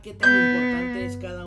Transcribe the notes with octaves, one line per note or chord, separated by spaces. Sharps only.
B3 G6